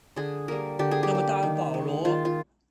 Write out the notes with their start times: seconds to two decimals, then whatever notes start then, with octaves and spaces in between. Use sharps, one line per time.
0.16 D3 G#4
0.48 G3 A#3 A#4
0.79 D3 G4
0.91 G#4
1.03 G4
1.11 G3 A#3
1.43 D#3
1.74 G#3
2.05 D#3 F4
2.25 F4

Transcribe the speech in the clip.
那么，当然保罗。